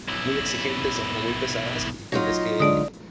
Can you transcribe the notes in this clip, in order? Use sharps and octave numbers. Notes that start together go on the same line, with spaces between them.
B1 E4
F#3 D#4 F4 A#6
D3 G#3 D4 D5 D#6